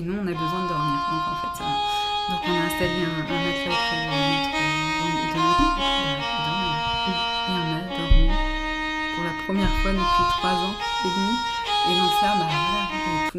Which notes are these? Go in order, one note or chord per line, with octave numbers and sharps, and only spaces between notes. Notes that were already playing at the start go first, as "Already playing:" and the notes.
F4
G#4
D#4
C#4
A#3
C#4
D#4
F4
C#4
A#3
C#4
D#4
D#4
F4
G#4
A#4
G#4
F4
D#4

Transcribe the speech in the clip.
nous, on a besoin de dormir. Donc, en fait, donc on a installé un, matelas auprès de notre, de notre lit. Et puis, bah, il dormait là. Mm. Et on a dormi pour la première fois depuis trois ans et demi. Et donc ça, bah voilà, et tout